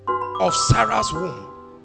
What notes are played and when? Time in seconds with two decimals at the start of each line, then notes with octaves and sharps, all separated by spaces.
0.07 D4 F#4 B4 C6
0.22 B5
0.35 D6
0.48 E6
0.61 D6
0.72 E6
0.78 D6
0.97 C6
1.14 D4 F#4 B4